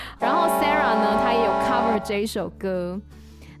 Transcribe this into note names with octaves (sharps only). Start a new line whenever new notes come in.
G3 A3 C#4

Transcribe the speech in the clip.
然后 Sarah 呢，她也有 cover。这一首歌，